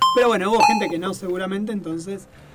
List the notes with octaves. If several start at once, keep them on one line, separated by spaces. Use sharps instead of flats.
C6
G#5 A5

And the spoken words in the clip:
Pero bueno, hubo gente que no seguramente, entonces